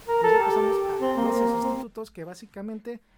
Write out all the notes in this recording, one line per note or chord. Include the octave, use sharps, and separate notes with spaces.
A#4
A4
G4
C4
A#3
C4